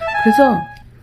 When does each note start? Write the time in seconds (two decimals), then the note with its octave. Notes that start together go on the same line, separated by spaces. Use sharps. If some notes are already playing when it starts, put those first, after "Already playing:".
0.01 E5
0.07 A5
0.14 G#5